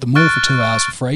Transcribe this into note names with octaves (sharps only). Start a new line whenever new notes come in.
C#6 F6 F#6 A6 D7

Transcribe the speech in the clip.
the mall for two hours for free.